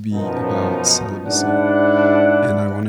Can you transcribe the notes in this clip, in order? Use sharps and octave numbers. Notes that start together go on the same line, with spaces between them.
F#2 B2 F3 D#4
G#2 D4 E4 F#5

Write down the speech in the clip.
be about celibacy. And I want